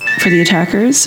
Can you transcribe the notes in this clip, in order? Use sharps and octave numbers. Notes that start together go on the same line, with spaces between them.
E7
A6
A#6
C#7
B6